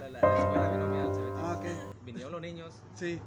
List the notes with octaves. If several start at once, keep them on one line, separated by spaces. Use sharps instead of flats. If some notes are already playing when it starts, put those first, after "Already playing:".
G2 C5 D#5
G2
G2
G3
G3
G2